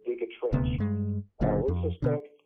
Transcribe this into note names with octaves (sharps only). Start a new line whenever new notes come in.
D#1 D2 C3 B3
G2 G#3
F#1 F#2 A#2 D3
F2
B2 D3